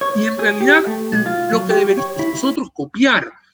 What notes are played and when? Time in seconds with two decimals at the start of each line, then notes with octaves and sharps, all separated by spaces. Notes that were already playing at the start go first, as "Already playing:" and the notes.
0.01 C#5
0.39 G#4
0.61 G4
0.87 A3
1.12 B1
1.26 F4
1.52 F#3
1.70 G4
1.98 C#5
2.19 E4